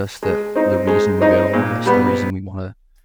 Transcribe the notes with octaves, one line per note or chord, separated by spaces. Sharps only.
G#3
C4 D#4
G#3
C4 D#4
A#2
G3 B3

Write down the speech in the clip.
us that the reason we're doing all of this, the reason we want to,